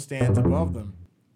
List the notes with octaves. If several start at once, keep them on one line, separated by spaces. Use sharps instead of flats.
B2
G2
B2
F2